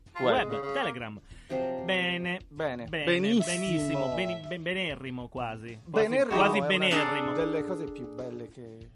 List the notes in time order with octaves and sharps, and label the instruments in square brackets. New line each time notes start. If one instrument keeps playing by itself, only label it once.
[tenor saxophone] F4
G#3
C#3
C#3
A#3
[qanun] C3 F3 F#3 C4
[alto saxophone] E5
[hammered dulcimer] C6
[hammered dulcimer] G#3 E4 [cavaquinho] F#4 G4 D#5
[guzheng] D4 G#4 A4 D5 F#5 A#5